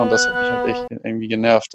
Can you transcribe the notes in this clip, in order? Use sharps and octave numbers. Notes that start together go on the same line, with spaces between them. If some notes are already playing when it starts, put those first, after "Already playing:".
Already playing: B3
F#6
B3 F#6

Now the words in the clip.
Und das hat mich halt echt irgendwie genervt.